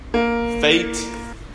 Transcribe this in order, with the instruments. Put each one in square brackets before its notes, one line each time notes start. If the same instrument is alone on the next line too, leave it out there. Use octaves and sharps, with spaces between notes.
[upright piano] A#3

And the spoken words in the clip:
fate,